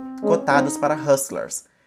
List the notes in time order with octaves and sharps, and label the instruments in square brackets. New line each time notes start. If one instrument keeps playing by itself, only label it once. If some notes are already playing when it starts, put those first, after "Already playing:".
Already playing: [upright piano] C4
[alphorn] G#3 [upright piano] C#4
[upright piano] C#4
[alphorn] C4 [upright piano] D#4
[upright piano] D#4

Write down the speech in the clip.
cotados para Hustlers.